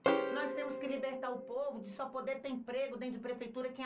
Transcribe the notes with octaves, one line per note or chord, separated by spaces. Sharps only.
C#4 E4 G4 G#4 B4 C5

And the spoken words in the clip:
Nós temos que libertar o povo de só poder ter emprego dentro de prefeitura quem